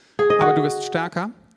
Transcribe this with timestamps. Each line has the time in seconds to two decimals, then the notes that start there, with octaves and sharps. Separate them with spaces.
0.19 G#4
0.30 D#5
0.41 F#4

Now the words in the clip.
aber du wirst stärker,